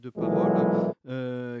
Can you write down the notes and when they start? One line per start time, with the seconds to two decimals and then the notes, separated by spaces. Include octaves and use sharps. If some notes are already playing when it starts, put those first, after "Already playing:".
0.18 B1 A#2 E3 F#3 G#3 A3